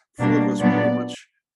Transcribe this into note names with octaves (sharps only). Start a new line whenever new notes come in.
B2 G3 A#3 D4
A#2 F#3 B3 D4 D5